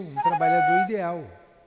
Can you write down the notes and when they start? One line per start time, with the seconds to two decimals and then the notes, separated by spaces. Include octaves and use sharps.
0.17 G#5
0.24 A#5
0.31 G#5
0.40 F#5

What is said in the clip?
um trabalhador ideal.